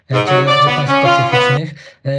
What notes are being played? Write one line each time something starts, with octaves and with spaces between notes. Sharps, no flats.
G#2
F#3
D5
B3
C#4
F4
B3